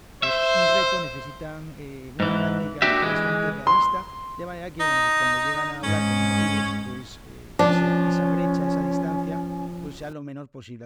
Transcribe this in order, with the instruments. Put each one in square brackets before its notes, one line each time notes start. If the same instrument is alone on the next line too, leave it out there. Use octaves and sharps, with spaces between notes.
[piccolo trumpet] C5 [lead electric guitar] E5
[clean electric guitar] G#2 E3
A#2 D4 F#4 G4 E5
E3 G#3
[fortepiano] C6
[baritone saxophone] D#4
[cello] G#2 [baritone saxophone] C#4
[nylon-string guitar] F3 [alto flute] C#4 [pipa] D4